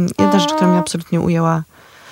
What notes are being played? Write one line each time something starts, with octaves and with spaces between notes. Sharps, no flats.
D4
D#4